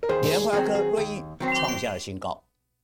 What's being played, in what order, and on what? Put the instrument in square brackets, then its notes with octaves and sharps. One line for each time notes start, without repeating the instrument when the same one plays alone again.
[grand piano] A#4
[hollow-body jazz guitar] D#2 [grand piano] G#4 C5
[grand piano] G#4
[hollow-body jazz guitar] D#3 F#3 C4 [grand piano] G#4
[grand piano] G#4
[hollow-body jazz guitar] D#2
D#3 F#3 C4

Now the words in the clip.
联发科、瑞昱创下了新高。